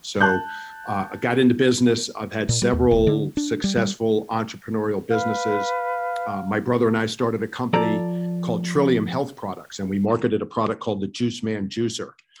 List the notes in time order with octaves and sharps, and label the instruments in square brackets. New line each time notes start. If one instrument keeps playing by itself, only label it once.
[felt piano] A5 F#6 G6
[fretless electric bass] A#2
G3
D#2
D#1
D3
D4
G3
G3
[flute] B4 [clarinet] F5
[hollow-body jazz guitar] F3 A4 D5 A#5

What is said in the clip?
So uh, I got into business. I've had several successful entrepreneurial businesses. Uh, my brother and I started a company called Trillium Health Products, and we marketed a product called the Juiceman Juicer.